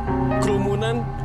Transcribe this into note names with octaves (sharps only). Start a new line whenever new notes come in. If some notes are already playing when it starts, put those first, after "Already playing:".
C3 F#3
D#5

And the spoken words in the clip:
kerumunan